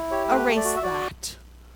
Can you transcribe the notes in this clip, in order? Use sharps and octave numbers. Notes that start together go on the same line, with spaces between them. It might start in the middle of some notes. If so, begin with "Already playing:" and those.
Already playing: E4
G4 C#5
A3 B4
A3
D5
F#4
E5
F#4 D5